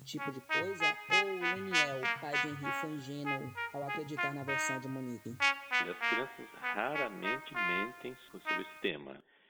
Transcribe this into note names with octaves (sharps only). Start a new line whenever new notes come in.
C#4
D#4
G#4
G#4
B3
B3
A#3
B3
C#4
G#4
A#4
G#4
F4
D#4
C#4
B3
A#3
B3
C#4
D#4
F4
D#4